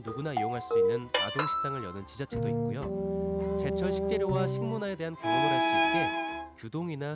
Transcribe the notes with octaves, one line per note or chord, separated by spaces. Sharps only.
A4
F#5
A#4
D5
E6
A#2 D3 A#3
D#2 F3 G3
C3
E4 G#5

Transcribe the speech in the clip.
누구나 이용할 수 있는 아동 식당을 여는 지자체도 있고요. 제철 식재료와 식문화에 대한 경험을 할수 있게 규동이나